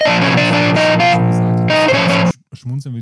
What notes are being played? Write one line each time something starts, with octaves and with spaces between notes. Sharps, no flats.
D#5
A#2 F3 D4 D5
C#4 C#5
D4 D5
D4 D5
D#4 D#5
F4 F5
D#4 D#5
C5
A2 F3 C#4 C#5
C#4 C#5